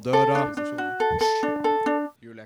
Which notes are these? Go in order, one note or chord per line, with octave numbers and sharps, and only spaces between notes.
A4
D4
D4
F#4
A4
A4
D4
A4
D4